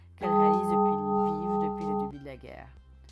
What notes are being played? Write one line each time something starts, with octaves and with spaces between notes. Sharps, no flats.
G3 G#4 G5 A5 D#6